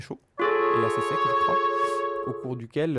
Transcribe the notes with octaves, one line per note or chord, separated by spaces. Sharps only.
F4 G#4 A4 C#5